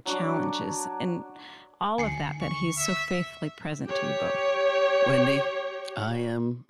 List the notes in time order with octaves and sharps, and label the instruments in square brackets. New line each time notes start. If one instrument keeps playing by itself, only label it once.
[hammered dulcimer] F#3 D4 F#4 D5
[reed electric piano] D2 [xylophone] G#5 C7 C#7
[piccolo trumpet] C#6
E5
[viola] G4 C#5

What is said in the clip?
challenges and all of that, that He's so faithfully present to you both. Wendy, I am